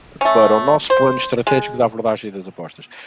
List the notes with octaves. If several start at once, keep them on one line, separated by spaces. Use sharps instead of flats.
A3 C#4
C5
G#3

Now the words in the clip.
para o nosso plano estratégico da abordagem das apostas.